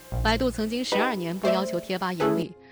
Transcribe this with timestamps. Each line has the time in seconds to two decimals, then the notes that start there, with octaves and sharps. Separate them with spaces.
0.12 A#1
0.92 D#4 G4 B4 D#5 B5
1.43 A3 C5 D5 E5
2.20 A3 C#4 E4 G#4 A4 B4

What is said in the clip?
百度曾经十二年不要求贴吧盈利，